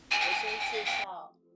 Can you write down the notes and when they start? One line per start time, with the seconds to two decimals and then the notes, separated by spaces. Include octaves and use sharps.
0.11 G#5
0.21 G5
0.30 G#5
0.48 G#5
0.60 G5
0.72 F5
0.85 G5